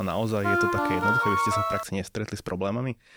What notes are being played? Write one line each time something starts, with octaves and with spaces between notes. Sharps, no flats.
F4
D4
A#4
C#6
E5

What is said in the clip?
Naozaj je to také jednoduché? Vy ste sa v praxi nestretli s problémami?